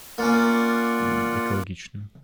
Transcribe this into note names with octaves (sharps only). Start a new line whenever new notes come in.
A#3 C#4 F4 D5 F#5